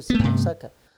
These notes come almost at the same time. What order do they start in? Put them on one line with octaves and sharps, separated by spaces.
B3 A3 G2 C3